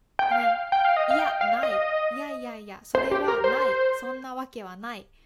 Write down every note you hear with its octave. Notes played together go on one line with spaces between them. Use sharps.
G5
F5
G5
F5
D#5
F5
G5
F5
D#5
C5
G4
A#4
C5